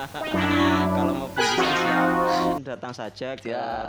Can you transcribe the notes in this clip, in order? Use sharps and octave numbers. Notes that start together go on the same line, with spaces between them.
D#4
F#2 F#3 D4 E4
G#4 A#4 G5 G#5 B5 F#6
F3 C4 D#4 F4 F#4